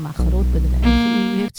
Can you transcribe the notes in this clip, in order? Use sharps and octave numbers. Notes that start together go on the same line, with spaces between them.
B1
A#3